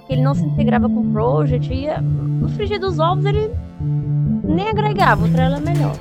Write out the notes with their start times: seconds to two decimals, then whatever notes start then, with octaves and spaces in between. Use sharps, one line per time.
0.11 D3
0.34 D3 F3
0.57 F2 A3
0.80 F2
1.03 D3
1.27 D3
1.50 F2
1.73 F2
1.96 D3
2.19 D3
2.41 F2 A#3
2.65 F2
2.87 D3
3.11 D3
3.34 F2
3.57 F2
3.80 D3
4.03 D3
4.26 F2 A3
4.44 G3
4.49 F2 F3
4.72 D3 G3
4.95 D3 G3
5.18 F2 E3
5.41 F2
5.64 D3